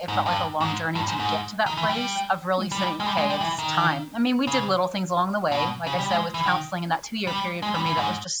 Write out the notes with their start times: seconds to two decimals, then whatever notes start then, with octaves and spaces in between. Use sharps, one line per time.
0.08 G#2
0.26 G2
0.60 G#2
0.95 G2
1.08 G#2
1.20 G#2
1.66 D#3
1.77 E3
1.89 G3
2.72 G3
3.00 G#3
3.06 G3
3.18 G#3
3.30 G3
3.41 E3
3.59 D#3
4.47 C#3
5.52 B2
5.86 C#3
5.99 G3
6.11 G#3
6.34 E3
6.46 D#3
7.27 G3
7.62 G#3
7.74 G3
7.86 E3
7.97 G#2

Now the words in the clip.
It felt like a long journey to get to that place of really mm-hmm. saying, okay, it's time. I mean, we did little things along the way. Like I said, with counseling in that two year period for me, that was just